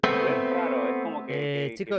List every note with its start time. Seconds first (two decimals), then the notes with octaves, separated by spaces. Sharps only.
0.04 A3 B3 C4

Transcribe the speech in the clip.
Pero es raro, es como que, Eh, que- que chicos.